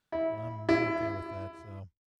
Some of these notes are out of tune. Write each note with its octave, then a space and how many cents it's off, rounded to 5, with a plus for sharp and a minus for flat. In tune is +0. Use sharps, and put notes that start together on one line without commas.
E4 -15
E4 +20